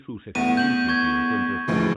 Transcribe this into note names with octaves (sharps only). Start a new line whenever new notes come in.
E2 A3 B3 F#5 D#7
G6 F#7
C#6 G#6
D2 A2 C#3 E3 F3 G#3